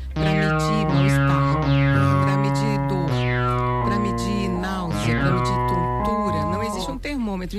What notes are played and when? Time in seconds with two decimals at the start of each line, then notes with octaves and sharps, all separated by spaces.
0.16 D#3
0.89 C#3
1.52 D#3
1.62 C#3
3.08 B2
3.81 A#2
4.54 G#2
4.91 G#2
5.03 A#2
5.18 C#3
5.28 B2
6.00 G#3
6.73 F#3
6.81 E3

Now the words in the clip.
para medir mal-estar, uhum. para medir dor para medir náusea, para medir tontura, não existe um termômetro.